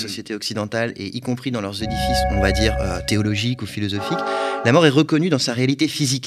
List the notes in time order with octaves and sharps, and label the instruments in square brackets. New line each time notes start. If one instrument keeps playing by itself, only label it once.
[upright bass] F#1 C2 [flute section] C#5 F#5
[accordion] A3 C#4 G4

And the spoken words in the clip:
sociétés occidentales et y compris dans leurs édifices, on va dire, euh, théologiques ou philosophiques, la mort est reconnue dans sa réalité physique.